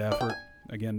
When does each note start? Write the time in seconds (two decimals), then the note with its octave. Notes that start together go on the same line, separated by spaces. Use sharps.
0.12 D5
0.21 G5
0.30 G#5